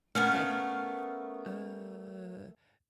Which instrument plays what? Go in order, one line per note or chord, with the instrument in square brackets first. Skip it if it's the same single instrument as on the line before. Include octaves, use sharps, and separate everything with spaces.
[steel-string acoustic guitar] A3 A#4 [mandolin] B3 C#4 F5